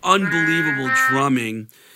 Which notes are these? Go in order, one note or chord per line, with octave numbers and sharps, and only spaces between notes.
G#3
C4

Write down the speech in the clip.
unbelievable drumming,